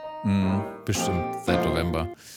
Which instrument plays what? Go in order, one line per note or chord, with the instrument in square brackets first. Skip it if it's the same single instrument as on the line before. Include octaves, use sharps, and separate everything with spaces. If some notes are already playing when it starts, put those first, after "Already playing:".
Already playing: [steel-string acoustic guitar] D#4
[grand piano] A2 G3 A#3
[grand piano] A#2 F3 A3 C4 D#4 [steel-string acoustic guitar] G4
[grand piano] A#2 F3 A3 C4 D#4 [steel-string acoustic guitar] F4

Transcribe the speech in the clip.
Mhm. Bestimmt seit November.